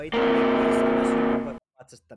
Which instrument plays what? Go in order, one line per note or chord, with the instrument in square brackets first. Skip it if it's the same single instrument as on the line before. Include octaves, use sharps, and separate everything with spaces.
[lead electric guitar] C3 A#3